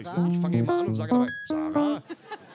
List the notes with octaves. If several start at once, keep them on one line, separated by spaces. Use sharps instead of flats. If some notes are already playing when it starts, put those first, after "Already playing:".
F3
A#2
F4
A2
B3
G#6
D#4
D4